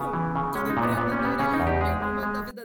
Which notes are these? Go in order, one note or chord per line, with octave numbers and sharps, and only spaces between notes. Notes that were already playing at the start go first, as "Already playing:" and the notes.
Already playing: C#3 B3
E3
C#3
G#3 C#4
D#4
A#2
B3
A#2 B3
C#4
G3
B3
C#3 C#4
D#4
E2
G4
G#3 G#4
G#3
G#3